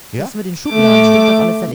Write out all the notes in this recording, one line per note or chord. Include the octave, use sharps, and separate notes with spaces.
A3 D6